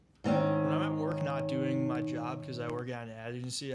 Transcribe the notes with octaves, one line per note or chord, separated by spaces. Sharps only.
G#2 D#3 C4 C#4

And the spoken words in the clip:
when I'm at work not doing my job because I work at an ad agency,